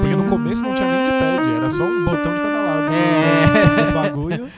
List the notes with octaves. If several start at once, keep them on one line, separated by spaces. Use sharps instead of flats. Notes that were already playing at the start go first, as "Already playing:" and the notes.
Already playing: G3
A#3
C4
D#4
F4
D4
D#4
D4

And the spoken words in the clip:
Porque E- no começo não tinha nem de pad, era só um botão de cada lado do- É. do, do- do bagulho.